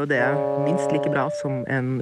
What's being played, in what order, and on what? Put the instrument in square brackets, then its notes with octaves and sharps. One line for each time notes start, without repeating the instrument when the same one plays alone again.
[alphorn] C#3 [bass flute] D5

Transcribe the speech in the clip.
jo det minst like bra som en